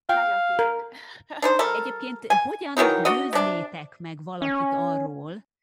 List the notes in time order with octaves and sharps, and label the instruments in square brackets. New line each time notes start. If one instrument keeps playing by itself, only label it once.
[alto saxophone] F5 [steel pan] G5
[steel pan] A#4
[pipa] D4 D#4 C5
G3 A4 A#4
G#5
D#3 E3 F#3 D#4
D4 F#4 D#5
C3 D4
[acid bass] C#4